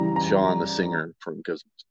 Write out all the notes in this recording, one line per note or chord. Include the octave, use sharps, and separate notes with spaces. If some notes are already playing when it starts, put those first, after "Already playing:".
Already playing: C#3 E3 G3 A#5
A#5